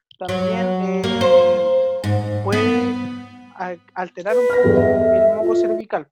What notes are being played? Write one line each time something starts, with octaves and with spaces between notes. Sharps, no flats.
F#3
A#3
C5
G#2
B3
B4
F6 A#6
E2 G2 G3 A4
A4 D#5 E5
F4